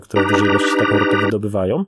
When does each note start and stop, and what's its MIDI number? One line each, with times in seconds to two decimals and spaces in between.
0.16 1.30 62
0.16 1.30 63
0.16 1.30 67
0.16 1.30 71
0.16 1.30 82